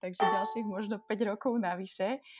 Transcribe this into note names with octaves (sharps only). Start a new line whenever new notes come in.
F#4 A4 G5